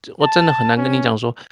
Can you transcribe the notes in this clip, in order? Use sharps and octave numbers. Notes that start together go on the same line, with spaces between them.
A5
C#4